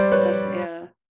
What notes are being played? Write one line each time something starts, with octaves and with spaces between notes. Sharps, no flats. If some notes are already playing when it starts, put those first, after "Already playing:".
Already playing: G3 C5 D5
B4 C#5